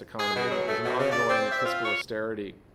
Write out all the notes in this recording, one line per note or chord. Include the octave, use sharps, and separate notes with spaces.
G#4
B2
F#3
A3
B2
C#3
D5
C4
E5
F4
C#5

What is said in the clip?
economy, and it was an ongoing fiscal austerity.